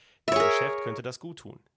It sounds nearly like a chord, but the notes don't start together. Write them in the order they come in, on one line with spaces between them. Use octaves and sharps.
E5 C#5 G#4 A#4